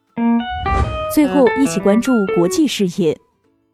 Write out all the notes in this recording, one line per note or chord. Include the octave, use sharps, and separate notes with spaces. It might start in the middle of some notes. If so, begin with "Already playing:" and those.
A#3
F#5
G4
D#5
F#3
A4
E3
G3
F6
A4
F#4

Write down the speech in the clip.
最后，一起关注国际事业。